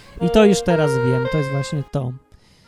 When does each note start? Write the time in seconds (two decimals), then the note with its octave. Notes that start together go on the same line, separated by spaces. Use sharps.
0.21 A#3
0.70 A#4
1.25 C5